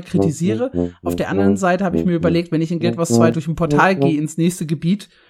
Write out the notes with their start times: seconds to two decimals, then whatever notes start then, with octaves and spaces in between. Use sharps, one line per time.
0.15 G2
0.45 A2
0.74 F2
1.05 F2
1.33 G2
1.92 E2
2.21 F2
2.81 A#2
3.09 A#2
3.68 D3
3.97 C#3